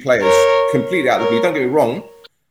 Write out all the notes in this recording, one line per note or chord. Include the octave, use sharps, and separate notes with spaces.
A#4 C#5
A#4 C#5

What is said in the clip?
players completely out of the blue. Don't get me wrong,